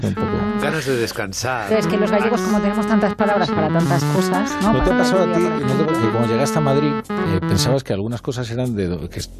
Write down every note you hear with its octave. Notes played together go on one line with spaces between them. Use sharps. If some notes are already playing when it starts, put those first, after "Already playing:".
A3
G#3
G#3
E3
F#3
A3
G#3
F#3
G#3
A3
G#3
A3
A3
G#3
E3
C#3
D3
F#3
C#4
D4
D4
B3
A3
G#3
E4
G#3
A3
G#3
F#3
E3
E3
D3